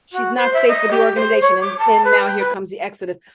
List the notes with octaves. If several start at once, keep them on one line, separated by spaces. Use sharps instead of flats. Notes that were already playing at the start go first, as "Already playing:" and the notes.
F#4
C5
E5
D#5
G4
C5
C#5
D6
A5
B4
G5
B4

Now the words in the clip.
She's not safe for the organization. And, and now here comes the exodus.